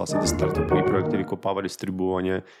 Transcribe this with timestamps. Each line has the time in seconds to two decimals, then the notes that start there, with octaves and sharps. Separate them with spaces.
0.09 D#3 G#3 D4
0.25 D#2 F4
0.39 D#3 F#3 F#4
0.55 D#2 G#4
0.70 D#3 F#3 F#4
0.86 G#2
1.01 D#3
1.06 A#3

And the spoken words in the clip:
asi ty startupové projekty vykopávat distribuovaně.